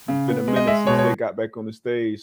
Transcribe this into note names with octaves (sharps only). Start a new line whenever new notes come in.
C#3
B3
G#3
D#5
G#3 E5
B2 C#5
C#5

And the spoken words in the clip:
It's been a minute since they got back on the stage.